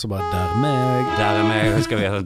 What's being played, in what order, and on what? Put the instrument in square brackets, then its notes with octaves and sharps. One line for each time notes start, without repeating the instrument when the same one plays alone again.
[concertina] G#4
[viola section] E4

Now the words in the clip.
så bare 'Der er meg'. Der er meg. Jeg husker vi hadde